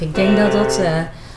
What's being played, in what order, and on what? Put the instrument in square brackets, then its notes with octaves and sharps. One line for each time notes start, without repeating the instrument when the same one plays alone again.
[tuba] C3 [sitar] A3 F#4